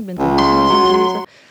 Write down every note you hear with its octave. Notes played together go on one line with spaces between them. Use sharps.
C#2
C6
F#3